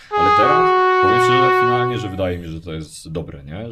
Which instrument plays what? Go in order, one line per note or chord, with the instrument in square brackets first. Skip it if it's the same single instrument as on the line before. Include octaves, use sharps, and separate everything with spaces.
[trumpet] G#4
F#4